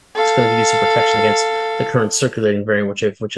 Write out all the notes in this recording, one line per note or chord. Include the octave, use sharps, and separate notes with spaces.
A4 F5